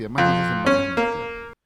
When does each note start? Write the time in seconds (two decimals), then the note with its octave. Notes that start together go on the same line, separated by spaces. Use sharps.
0.18 F2
0.66 C#4
0.97 A#3